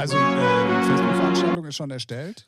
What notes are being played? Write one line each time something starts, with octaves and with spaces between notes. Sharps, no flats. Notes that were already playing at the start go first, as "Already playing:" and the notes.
F#3 A#3 C#4 C#5
B4
F#4
F4